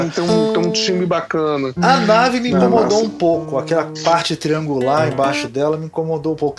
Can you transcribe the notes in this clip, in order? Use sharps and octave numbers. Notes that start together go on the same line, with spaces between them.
A3
F3
F#3
D4
D#3
B3
B2
E2
D4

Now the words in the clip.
um, tem, um, tem um time bacana. A nave me incomodou um pouco. Aquela parte triangular embaixo dela me incomodou um pouco.